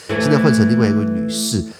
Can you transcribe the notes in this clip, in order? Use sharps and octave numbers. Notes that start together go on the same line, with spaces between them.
E3 A3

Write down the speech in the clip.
现在换成另外一位女士，